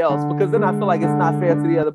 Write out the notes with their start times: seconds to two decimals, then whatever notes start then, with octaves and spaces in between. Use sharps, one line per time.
0.10 D3
0.56 G#3
1.03 D3
1.49 D4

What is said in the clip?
else because then I feel like it's not fair to the other.